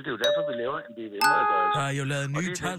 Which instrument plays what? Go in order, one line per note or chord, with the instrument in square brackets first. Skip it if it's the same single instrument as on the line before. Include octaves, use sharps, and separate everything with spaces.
[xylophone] D5
[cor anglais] G#4 [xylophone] A5 F#6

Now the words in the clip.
Det er jo derfor, vi laver en BVM-redegørelse. Der er jo lavet nye det tal.